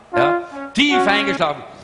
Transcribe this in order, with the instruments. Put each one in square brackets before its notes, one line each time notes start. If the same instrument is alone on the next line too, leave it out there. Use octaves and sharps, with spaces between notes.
[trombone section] D4 [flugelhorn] F4
[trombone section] C#4
[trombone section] C#4 [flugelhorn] F#4